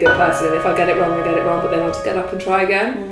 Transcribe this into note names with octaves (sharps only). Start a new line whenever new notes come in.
C#3 C#5 D#5 F#6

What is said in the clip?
good person. And if I get it wrong, I get it wrong, but then I'll just get up and try again.